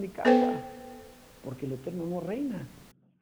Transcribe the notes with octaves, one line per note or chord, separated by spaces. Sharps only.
B3 A4 B4 C5 G5